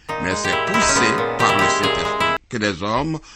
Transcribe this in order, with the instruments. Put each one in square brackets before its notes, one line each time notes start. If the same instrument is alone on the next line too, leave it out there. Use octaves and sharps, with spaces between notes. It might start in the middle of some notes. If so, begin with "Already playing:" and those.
[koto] A#2 D#4
G#3
G4
A#2 E4
G4
G#3 E4
D#4
C#4
G#3 B3
A#2
A#2 G4
E4
G#3 G4
A#2 G#4
G#3
E4